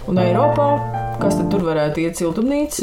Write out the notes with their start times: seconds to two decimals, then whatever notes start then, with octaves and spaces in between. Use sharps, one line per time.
0.16 A#2 A3 E5
0.34 F5
0.43 A5
0.51 A#5
0.69 A5
0.94 G5
1.19 G2 D3 F3 A3 E5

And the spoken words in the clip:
Un Eiropā, kas tad tur varētu iet siltumnīcas?